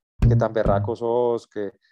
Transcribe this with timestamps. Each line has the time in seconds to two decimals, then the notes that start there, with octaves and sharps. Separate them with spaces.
0.22 A#2
0.66 G#2